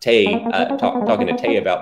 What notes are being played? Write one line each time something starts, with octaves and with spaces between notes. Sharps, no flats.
G#3
A#3
A#3
B3
C#4
B3
B3
G#3
A#3
B3
B3
C#4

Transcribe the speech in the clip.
Tay, uh, talk, talking to Tay about